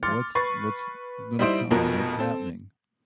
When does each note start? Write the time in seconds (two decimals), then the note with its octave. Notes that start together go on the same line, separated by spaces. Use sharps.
0.03 C6 D6 F6 A6 C#7
0.35 B4 C#6 A6 C7
1.39 G3 D#4 E4 C5 D7
1.70 F1 F2 B2 F3 A#4
2.19 C4 A4